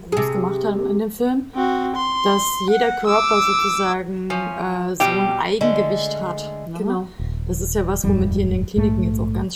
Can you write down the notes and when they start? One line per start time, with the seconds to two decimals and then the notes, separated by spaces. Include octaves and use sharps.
0.12 C3 G#4
1.55 C4 F#4
1.96 C6
2.70 F#5
3.07 D6 E6
4.30 F3 C#4
5.00 B2 G3 G4 G5
5.61 D3 G#3 A3
7.19 D#1
8.04 D#1 F2 G#2 G3
8.76 A#1 G#2 A3